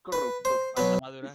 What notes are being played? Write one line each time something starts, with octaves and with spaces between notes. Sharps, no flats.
B4
C5
B2 F#3 B4